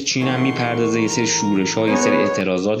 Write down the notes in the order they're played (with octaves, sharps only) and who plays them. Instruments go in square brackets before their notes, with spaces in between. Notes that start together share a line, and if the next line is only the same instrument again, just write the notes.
[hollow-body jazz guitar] E2 A2 D#3 [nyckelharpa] C6 C#6
[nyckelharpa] A#4 A#5
[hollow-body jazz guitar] G#3 C#4 D#4 [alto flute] B3 [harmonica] C#5